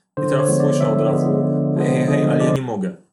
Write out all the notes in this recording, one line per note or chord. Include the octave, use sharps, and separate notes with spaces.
D3 C5
C#5
F3 G#3 B3
D5
D3 E5
F3 G#3 B3
D3
F3 G#3 B3
D3 D#5
F3 G#3 D5